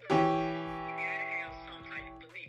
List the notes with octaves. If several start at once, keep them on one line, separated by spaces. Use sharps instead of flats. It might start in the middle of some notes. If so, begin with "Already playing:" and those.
E3 C#4 E4 G4